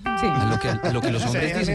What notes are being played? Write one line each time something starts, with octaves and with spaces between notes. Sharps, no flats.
G4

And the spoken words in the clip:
Sí. A lo que, a lo que los hombres dicen.